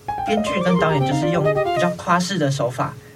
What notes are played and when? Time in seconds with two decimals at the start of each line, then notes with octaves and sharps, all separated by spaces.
0.08 G#5
0.18 G5
0.28 F5
0.37 D#5
0.46 D5 C6
0.57 C5 D6
0.68 A#4 D6
0.75 G#4 C6
0.89 G4 A#5
1.00 C4 G5
1.11 D#4 F5
1.22 F4 D5
1.33 G4
1.44 G#4 D#5
1.55 G4 D#5
1.65 F4 F5
1.77 D#5